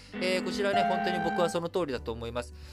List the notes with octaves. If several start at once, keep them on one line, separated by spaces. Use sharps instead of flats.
G#3 B3
G#3 A3 F5 G5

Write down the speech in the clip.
えーこちらね、本当に僕はその通りだと思います。